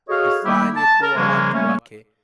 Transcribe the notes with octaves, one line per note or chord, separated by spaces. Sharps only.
F#4 G#4 A4 C#5 D#5 F5
G3 A3 A#3 E4 G4
A5
A#4
C#3 F3 G3 G#3 A#3 C#4
G3 A3 A#3 C#4